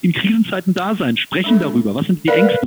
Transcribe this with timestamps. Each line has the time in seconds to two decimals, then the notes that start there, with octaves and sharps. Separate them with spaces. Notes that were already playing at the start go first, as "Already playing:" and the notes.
1.44 G#3 D4 A4
2.28 A#4 B4 D5 F5 F#5